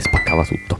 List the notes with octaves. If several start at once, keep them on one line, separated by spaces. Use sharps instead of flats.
C7
B6
D7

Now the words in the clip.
spaccava tutto.